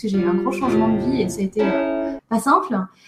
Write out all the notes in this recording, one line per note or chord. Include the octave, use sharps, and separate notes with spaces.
G3 F4
D#2 A2 C3 A3 F4 G4
C#4 D#4 E4 A4 C#5 E5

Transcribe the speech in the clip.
que j'ai eu un gros changement de vie et ça a été pas simple,